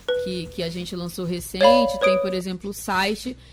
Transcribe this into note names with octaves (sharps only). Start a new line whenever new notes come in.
B4
C#5 D5 F5 B5
B4 C#5 D#6 D7